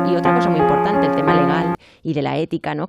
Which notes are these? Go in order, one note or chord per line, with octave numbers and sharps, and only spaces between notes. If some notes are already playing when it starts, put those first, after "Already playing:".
Already playing: F3 C#4
F3
G#4
C#4
F3